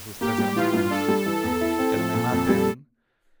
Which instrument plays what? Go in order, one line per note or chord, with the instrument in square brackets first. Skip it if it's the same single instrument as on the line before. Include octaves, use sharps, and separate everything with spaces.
[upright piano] A#3 [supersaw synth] G4
[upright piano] G3
[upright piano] E3 [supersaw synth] F4
[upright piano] G2
[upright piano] D4 [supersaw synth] A4
[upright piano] G3
E3
E2
E4
C4
F3
A#2
F2
G3